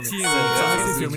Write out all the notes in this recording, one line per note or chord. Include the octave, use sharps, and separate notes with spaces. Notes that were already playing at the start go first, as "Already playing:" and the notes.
A#4 F#5 C#6